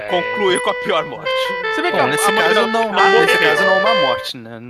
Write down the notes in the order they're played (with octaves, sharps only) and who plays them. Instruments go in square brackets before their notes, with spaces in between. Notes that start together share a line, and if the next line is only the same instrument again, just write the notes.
[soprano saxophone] B4
C5
B4
A4
A4
G4
A4
D5
C5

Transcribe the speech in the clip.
Concluir com a pior morte. Se bem que Bom, a- nesse a caso, não, não nesse morreu. caso não é uma morte, né?